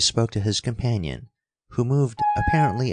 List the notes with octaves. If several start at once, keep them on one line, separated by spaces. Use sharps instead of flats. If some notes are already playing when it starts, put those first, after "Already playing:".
G#5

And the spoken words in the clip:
spoke to his companion, who moved apparently